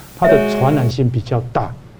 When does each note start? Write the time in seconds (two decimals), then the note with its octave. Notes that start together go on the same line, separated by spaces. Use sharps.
0.24 G#3 F#4 C#5 E5